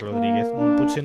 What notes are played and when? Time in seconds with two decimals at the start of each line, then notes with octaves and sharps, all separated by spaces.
0.12 A#3
0.58 D4